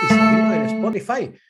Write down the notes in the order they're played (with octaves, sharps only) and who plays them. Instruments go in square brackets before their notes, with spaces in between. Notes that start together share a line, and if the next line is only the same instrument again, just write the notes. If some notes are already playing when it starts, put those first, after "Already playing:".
Already playing: [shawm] A4
[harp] A3